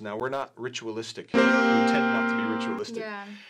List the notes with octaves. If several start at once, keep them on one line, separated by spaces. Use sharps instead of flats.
A#3 C4 G4 A#4 C5